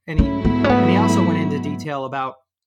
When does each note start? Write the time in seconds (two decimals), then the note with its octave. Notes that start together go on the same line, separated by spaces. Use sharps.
0.19 G#2 F#3 A3 C#4 E4
0.45 B3
0.64 C#4
0.69 B3